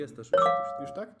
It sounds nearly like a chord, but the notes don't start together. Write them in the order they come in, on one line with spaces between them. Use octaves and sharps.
C#5 E6 D6 F5